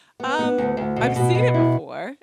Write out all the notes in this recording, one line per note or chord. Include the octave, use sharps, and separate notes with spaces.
B3
B3
D2
D2
B2
B2
B2
E4